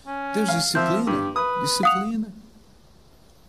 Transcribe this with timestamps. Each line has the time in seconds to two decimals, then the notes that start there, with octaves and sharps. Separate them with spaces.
0.07 C#4
0.48 F5
0.75 F3 C4 E5 G6
1.07 G2 G4
1.36 B4 D#6
1.83 F5 F#5 D#6 F7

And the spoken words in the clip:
Deus disciplina, disciplina.